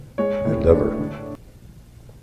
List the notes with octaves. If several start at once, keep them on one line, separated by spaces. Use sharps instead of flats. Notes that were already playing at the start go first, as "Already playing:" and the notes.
G#3 C#5
A2
D4
D3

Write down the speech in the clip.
and ever.